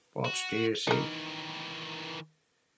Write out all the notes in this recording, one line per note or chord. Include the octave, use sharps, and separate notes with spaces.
F#4
D#3 E3 D#4 A#4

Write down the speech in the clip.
What do you see?